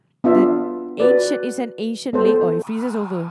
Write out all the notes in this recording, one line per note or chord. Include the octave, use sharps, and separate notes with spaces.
B3 D4 F4 E5
F#4 B4 D5
B3 A4 C5